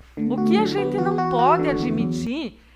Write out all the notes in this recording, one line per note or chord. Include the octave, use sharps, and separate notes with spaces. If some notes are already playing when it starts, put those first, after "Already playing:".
D3 A3
B3
A3 F#4
D3 F#3
B3
F#3
E3 F#4
F#4
F#4
D3
E2 E3
E2 F#3